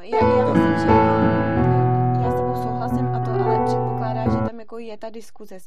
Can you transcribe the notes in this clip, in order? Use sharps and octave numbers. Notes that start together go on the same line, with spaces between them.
A4
A2 B4
E3
A2 A4
E3
B2
B2 B4
B2
F#4
G4
A4
B2 B4
A2